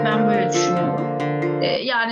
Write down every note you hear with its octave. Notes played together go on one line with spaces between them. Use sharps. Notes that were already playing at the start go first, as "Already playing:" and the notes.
Already playing: D3 F3 A#4
A#3
D3
F3 A4
D3
A#3
D3
F3